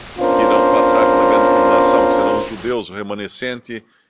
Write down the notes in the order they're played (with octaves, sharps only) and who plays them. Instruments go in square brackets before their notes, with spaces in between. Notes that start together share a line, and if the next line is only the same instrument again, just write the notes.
[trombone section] B3 C#4 D4 F4 A#4 C5